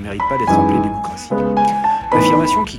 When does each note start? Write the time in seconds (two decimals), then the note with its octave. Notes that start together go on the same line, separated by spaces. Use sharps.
0.20 B5
0.47 F#2 E3 G#3 D#4 G#5
1.30 C#3 G#3 B3
1.57 G#5
1.84 A5
2.12 A2 E3 B3 D#4 B5